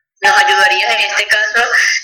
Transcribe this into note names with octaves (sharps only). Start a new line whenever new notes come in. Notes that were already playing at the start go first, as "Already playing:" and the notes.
G#5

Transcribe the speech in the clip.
nos ayudaría en este caso,